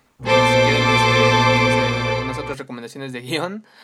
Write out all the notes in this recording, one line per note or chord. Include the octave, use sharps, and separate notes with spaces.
A#1 B2 A4 C5 D6